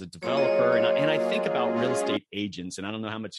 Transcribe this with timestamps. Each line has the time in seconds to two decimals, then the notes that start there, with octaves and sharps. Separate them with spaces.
0.22 F#3 A#3 F4 G#4 C#5
0.37 D#5
0.47 C#5
0.73 C#5
1.75 G#3 C#4 F4 G#4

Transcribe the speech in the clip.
a developer. And I, and I think about real estate agents, and I don't know how much